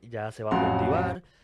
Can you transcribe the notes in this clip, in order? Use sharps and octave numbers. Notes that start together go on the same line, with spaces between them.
A1 F2 F#3 F#4 F5 C6